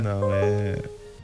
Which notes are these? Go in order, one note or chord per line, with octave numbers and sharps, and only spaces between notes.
C5
D5
G#4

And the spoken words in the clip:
Não, é.